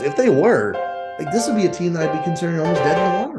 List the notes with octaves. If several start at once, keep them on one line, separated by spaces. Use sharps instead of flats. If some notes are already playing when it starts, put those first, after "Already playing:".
Already playing: G4 C5
C5 F5
F5
A4 D5
G4 C5
A4 D5
G4 C5
A4 D5
G4 C5